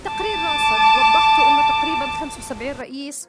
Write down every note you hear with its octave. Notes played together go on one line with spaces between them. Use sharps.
A5 D6